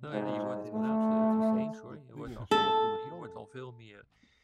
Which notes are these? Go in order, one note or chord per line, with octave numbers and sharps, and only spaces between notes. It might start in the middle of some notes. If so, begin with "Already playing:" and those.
G#2
A3
A4